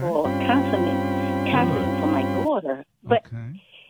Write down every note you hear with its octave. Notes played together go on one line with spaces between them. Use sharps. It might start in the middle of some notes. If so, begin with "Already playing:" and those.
G2 C4 C#4 F4 G5 B5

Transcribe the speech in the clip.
for counseling, counseling Good. for my daughter, but okay.